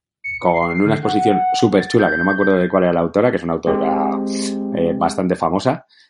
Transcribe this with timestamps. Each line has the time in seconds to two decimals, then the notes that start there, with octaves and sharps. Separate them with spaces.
0.24 C#7
0.54 C7
0.85 D3
1.03 F#5
1.77 A6
1.99 G6
3.67 G#3 C4 G4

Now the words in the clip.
con una exposición súper chula, que no me acuerdo de cuál era la autora, que es una autora eh, bastante famosa,